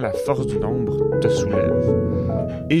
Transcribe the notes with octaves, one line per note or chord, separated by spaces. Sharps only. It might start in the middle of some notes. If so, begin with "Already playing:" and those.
C#5
B4
A4
C#2 G#4
A4
C#3 E3
G#4
C#2 G#4
A4
C#3 E3 B4
B4
F#1 B4
C#5
E2 B2
B4
F#1 A4
E2 B2 B4
E5
E2 D#5